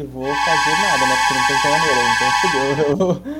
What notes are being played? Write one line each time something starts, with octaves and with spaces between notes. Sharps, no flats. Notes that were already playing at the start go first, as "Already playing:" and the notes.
G#5 A5 B5 C#6 G6 G#6